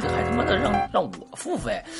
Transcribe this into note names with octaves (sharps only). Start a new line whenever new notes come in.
E1
G5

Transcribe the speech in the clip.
这还他妈的让让我付费？